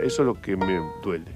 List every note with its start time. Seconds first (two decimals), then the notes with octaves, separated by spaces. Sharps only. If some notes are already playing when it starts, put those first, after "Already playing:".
Already playing: A#4
0.61 A#4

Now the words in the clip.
Eso es lo que me duele.